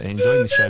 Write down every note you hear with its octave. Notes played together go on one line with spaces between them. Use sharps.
B4
C#5